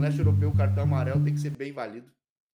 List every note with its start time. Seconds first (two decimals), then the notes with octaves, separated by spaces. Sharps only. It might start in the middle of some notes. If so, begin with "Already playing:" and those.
Already playing: D3 C#4
0.23 G2
0.54 G2
0.84 D3
1.15 D3